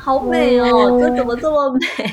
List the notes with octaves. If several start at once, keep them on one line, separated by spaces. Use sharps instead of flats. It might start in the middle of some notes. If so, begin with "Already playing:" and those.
B3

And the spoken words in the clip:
好美哦，这怎么这么美？